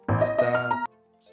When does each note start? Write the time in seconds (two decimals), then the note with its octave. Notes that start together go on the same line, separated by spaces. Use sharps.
0.09 A1
0.21 D#5
0.38 D#5
0.55 F6
0.71 A#5